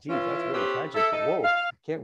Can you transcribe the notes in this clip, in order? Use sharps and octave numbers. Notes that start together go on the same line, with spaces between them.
E3 C#4 E4 F4
B3 C#4 G4 A4 B4 C5
E4 A4 E5
D#4 A4
F5